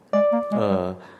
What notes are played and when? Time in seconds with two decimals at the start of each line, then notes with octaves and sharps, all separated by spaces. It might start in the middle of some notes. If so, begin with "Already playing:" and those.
0.13 G#3 D5
0.32 A#3
0.51 G#3
0.70 G3